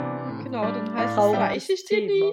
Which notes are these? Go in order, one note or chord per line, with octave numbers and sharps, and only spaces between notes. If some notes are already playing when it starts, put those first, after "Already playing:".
Already playing: C3 E3 B3 D4 C5
A2
G3 D4
A2 D5 F5
G3 D4 E5 G5